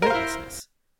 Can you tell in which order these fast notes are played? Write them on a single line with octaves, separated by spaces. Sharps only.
A#4 C5 F5 E4